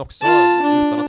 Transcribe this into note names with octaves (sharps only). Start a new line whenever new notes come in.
F4 A5
D4